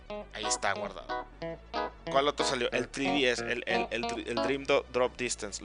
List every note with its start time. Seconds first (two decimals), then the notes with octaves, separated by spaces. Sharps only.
0.10 G#3
0.43 D#4 F#4 B4
0.76 G#3
1.09 D#4 F#4 B4
1.42 E3
1.74 A#3 D#4 G#4 B4
2.07 E3
2.39 A#3 D#4 G#4 B4
2.72 A#2
3.05 F#3 A#3
3.38 A#2
3.70 F#3 A#3
4.03 A#3
4.37 C#4 E4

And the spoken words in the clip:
Ahí está guardado. ¿Cuál otro salió? El 3DS, el, el, el, el Dream Do- Drop Distance.